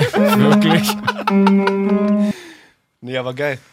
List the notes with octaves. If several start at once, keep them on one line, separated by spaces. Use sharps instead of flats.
G#3
G3
G3
G#3